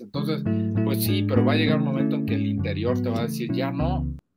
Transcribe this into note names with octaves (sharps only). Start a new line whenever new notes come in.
C#3 E3 G#3
G#2 F#3 A3 E4
A2 F#3 A3 E4
G#2 G#3 D4
A2 G#3 B3 D4 F#4
C#3 E3 A3 C#4
D3 A3 C#4 E4
G#2 G#3 C#4
F#2 D3 F#3
G#2 F#3 B3 F#4
C#3 E3 A3
B2 F#3 C#4 E4
C#2 C#3 E3 B3